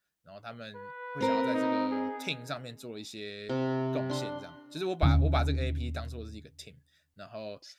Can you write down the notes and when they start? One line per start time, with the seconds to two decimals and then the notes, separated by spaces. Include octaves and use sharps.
0.75 B4
1.21 C4 A#4
1.54 D#4
1.91 G#4
3.49 C3
4.09 D4 C6
5.03 D#2 D3 C#4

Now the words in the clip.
然后他们会想要在这个 team 上面做一些 贡献，这样。就是我把我把这个 AP 当做是一个 team，然后